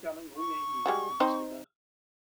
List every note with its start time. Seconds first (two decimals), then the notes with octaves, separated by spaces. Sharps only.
0.37 C#6
0.86 G3 G#3 F#4
1.20 C4 D#4 C5